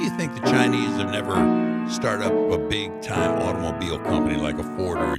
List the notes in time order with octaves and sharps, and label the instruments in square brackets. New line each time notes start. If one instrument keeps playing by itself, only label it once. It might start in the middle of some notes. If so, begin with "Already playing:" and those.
Already playing: [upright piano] F3 A#3
B2 G3 A#3 D4 F#4
F3 A#3 D#4 F#4
D#3 F#3 A3
A2 E3 G#3 B3 E4
D3 F#3 A#3 D#4 F#4
F#3 B3 D4 F4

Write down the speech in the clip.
you think the Chinese have never started up a big time automobile company like a Ford or a